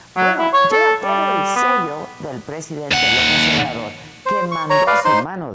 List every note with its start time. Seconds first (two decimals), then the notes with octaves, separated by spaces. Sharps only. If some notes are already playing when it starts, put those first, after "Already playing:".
0.17 F#3
0.39 E4
0.54 C#5
0.72 A4
1.04 G3
1.56 B3
2.91 D#2 F#5
4.26 C5
4.51 C#6
4.70 C#5 A#5
4.87 B4 D5 F5
5.05 D#4 C5 C6